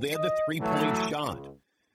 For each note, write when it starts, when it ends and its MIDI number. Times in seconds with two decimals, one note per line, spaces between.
0.14 0.46 75
0.61 1.08 52
0.61 1.08 54
0.61 1.08 57
1.27 1.50 37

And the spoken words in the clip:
They had the three point shot.